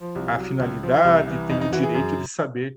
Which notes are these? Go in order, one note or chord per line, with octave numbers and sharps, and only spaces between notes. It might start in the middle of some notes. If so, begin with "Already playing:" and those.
Already playing: F3
C2
F#3
C#2
F3
C2
E3
F2 D#4
D#4
E3 F#4
G#4
F#2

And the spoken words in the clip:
a finalidade, tem o direito de saber